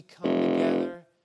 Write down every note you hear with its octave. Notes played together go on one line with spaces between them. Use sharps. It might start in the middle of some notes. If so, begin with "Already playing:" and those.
F1